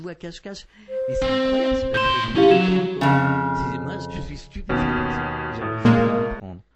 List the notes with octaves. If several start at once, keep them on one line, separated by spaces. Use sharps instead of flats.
C5
C4
A2 C6 G6 E7
C#4 E4 G4 F5
F#3 F#4 E7
F2 C#3
D#2 B2 C#4
A2
A#2 G#3 A#3